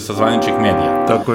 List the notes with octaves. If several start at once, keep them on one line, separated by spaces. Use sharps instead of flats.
B3 C#4 D#4 F4 G4